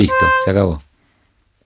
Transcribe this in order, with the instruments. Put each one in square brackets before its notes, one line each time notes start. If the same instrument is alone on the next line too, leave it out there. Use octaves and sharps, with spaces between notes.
[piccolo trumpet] C5